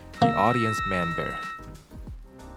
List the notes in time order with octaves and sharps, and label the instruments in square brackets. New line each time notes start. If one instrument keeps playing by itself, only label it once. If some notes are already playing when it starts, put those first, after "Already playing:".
[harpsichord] A#3 [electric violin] E6 A#6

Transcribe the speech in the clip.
The Audience Member。